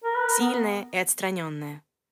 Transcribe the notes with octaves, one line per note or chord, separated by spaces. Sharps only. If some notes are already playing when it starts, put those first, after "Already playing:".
A#4
B4
A#4
B3